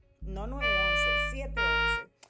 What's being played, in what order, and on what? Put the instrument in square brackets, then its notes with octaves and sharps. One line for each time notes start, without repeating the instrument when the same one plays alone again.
[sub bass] G#1
[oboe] D5
A#4